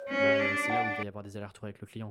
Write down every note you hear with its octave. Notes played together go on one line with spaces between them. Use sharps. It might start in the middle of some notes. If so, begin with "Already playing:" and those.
Already playing: C#5
C#4
G4
D4
D4 F#5